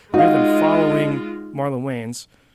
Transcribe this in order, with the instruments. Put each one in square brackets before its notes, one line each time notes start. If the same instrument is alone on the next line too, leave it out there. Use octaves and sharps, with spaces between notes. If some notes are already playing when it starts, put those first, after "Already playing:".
[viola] G#3 F4 [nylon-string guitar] D#4 [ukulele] F#4 F5 [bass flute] D#5